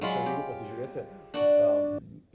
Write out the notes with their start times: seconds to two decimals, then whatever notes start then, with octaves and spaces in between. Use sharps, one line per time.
0.01 F#3 G#3 F4 B5
0.26 G4
1.34 D4 F#4 D5